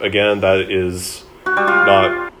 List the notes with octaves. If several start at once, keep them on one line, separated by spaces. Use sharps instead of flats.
F#4
G3
F4